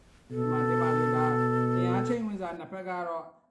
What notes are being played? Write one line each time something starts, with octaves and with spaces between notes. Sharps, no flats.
B2 A4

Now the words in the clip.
ဒီမှာဒီမှာဆိုဒါအင်အားချိန်ဝင်စားနှစ်ဖက်ကတော့